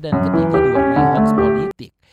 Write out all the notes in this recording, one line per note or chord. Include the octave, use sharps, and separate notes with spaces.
F#2
E3
G4
C#4
D3
A3
G4